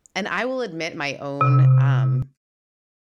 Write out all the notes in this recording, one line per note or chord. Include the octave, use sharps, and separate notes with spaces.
C3